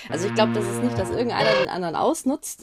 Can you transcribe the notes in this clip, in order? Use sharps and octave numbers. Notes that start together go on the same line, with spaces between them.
A#2
D#3 C5 C#5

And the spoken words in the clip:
Also ich glaube, das ist nicht, dass irgendeiner den anderen ausnutzt.